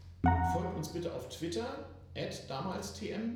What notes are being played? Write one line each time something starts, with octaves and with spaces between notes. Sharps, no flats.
F2 F#5 A#5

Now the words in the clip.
Folgt uns bitte auf Twitter, damals TM.